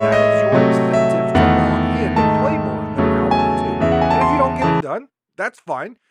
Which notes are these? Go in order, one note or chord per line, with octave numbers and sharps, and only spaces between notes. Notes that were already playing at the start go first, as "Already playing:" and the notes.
Already playing: A2 G#3 C#5 E5
D#5
C3 F#3 A3
E5
E2 D#3 A3 F#5
G#2 D#3 A3 A5
E2 C#3 F#3 A3
G#5
A5
E2 C#3 E3 E5
F#5
G#5
A5
C6
C#3 E3 A5